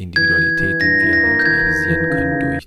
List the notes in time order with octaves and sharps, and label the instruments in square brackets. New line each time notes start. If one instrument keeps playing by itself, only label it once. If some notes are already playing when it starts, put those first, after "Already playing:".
[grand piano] E3 [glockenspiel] G#6
[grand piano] E3
E3
[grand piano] G2 [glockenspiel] A#6
[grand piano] E4
[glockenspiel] A#6
[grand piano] A#3
[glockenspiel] G6
[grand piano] E3 [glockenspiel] G#6
[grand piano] D#2
E3
C#3
C#3